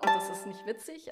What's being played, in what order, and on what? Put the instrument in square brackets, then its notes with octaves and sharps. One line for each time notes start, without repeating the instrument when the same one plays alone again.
[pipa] G3 A5